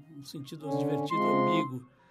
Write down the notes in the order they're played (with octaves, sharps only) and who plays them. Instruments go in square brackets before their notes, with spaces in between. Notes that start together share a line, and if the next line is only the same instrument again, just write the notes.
[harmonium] D3 C#4
[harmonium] C3 F3 G#3 [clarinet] C6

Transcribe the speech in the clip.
um sentido divertido, ambíguo